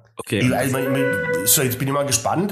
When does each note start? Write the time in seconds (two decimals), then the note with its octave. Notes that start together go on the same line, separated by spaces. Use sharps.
0.75 B4
0.86 C#5
0.97 B4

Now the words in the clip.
Okay. Also, so, jetzt bin ich mal gespannt.